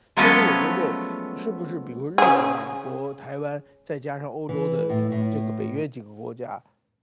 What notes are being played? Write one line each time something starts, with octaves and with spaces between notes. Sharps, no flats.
F3 F#3 G#3 A3 B3 C#4
C#3 G#4
E3
A2
A2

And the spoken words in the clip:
所以说，我觉得是不是，比如说日本、美国、台湾，再加上欧洲的这个北约几个国家，